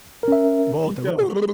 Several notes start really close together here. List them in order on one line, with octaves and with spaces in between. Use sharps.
A#4 C#4 E5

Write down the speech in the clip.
Volta. Então,